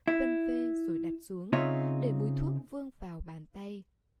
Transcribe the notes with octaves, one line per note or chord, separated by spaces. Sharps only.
E4
C#3 C4 D#4 F4 C#5 E5